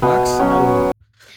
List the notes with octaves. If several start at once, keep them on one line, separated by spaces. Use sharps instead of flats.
B2 B3
F#3 C#4